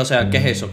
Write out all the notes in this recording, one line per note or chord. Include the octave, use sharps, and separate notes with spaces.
G2